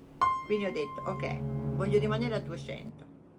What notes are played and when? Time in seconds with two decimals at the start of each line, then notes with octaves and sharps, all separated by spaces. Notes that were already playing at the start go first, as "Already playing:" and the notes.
0.22 C6
1.00 D2 C#3